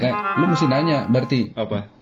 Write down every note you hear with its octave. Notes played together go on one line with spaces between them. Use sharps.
G#3
G3
F4
C4
G#3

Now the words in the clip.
Nah, lu mesti nanya berarti Apa?